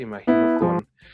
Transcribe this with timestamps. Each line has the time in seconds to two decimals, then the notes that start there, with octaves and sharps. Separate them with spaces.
0.27 B3 E4
0.62 F3